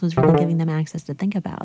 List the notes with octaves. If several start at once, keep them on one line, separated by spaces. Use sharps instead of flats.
C3
D#3
E3
D3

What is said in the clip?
was really giving them access to think about.